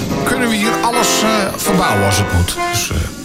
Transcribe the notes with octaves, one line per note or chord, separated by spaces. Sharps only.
G2 C#3
E3 G4
C3 F3 A3 C4 E4 G#4
G2 D#3
D#2 A2 C#3 B3 C5 F#5
F4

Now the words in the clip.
kunnen we hier alles eh, verbouwen als het moet. Dus eh,